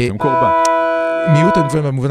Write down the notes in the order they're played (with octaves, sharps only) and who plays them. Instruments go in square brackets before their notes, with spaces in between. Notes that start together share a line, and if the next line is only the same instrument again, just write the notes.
[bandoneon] E4 B4